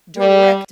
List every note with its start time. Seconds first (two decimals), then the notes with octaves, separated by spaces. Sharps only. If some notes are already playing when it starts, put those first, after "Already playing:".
0.18 G3